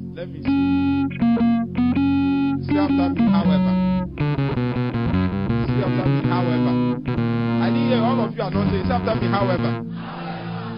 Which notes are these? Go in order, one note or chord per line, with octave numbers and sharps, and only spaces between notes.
C#4
A#3
A#3
B3
C#4
D4
C#4
A#3
G3
F#3
D3
C#3
C#3
B2
B2
A#2
E2
F#2
G2
A#2
B2
B2
C#3
B2
B2
A#2
G2
F#2
F#2
G2
B2
A#2
B2
A#2